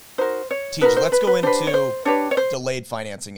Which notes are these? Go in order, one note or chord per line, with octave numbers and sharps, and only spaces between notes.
D#4 F#4 A#4 C5
C#5
D#4 F#4 A#4 B4
C5
B4
B4
D4 G4 B4 C5
C#5
C5
D4 G4 B4 C#5
C#5
C5